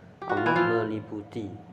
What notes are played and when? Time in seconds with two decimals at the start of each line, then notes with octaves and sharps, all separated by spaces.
0.22 G4
0.29 F#4
0.37 F4
0.46 E3 E4
0.56 F3 F4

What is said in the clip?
Allah meliputi